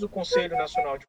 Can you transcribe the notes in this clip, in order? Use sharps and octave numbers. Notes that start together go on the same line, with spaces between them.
B4
F#5
F#5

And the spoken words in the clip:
do Conselho Nacional de